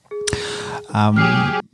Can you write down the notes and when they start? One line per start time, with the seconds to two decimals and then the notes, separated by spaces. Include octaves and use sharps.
0.11 G#4
1.16 F#3 G4 G#4 F6 C7